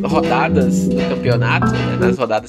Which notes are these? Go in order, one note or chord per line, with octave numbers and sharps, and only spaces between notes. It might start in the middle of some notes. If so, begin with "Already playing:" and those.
Already playing: G3
E3
F#2
B3
B2
A3 E6 G6
F#3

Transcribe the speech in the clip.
rodadas do campeonato, né? Nas rodadas,